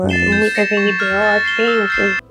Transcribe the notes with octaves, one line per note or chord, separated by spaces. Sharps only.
A6 C7 E7 G7
G6
A#6 C#7 E7
C#6
F6 G#6
A6
C7 E7 G7
E6
G6 C7 E7